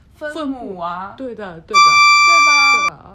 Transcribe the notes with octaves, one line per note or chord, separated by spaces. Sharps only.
D6